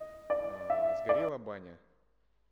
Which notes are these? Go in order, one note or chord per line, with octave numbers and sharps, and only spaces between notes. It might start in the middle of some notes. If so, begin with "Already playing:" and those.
Already playing: D#5
D5
E5
D5